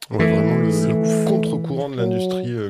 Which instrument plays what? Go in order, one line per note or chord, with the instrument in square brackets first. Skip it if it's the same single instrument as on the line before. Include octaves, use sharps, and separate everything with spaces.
[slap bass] E3 [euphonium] A3
[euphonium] F#3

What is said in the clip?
Ouais, vraiment le, contre-courant de l'industrie euh,